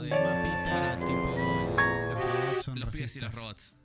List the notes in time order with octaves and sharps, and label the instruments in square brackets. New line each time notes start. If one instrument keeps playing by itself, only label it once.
[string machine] F2 [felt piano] C#5 D5 [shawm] A5
[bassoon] F3
[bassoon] E2 [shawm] C6
[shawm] B5
[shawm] A#5 [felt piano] C#6 G#6
[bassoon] F3 [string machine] F#4 G4 [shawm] D#5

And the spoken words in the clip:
de. un mapita Bueno, tipo los robots son los pies y los robots.